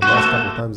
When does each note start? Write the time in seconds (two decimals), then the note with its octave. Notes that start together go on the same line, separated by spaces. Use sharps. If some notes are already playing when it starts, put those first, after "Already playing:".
0.02 F#4
0.07 C5
0.12 A3
0.17 A4
0.22 A#3